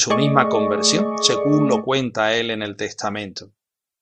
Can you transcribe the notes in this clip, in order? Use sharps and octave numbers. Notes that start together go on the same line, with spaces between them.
A3 G#4 D5 D#5 C#6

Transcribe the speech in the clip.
su misma conversión, según lo cuenta él en el testamento.